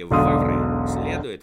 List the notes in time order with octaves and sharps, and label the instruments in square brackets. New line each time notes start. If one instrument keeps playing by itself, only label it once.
[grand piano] E1 B1 D3 F5 C6 D#6